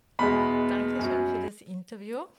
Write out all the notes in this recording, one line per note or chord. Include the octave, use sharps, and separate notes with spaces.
E2 B2 G#3 B5
F#2 F#3